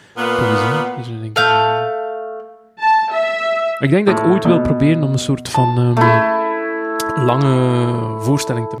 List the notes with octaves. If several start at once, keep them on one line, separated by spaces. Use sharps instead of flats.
A#2 A#3 B3
A3 F5 G6
A5
E5
A2
B2
A5
A3 E4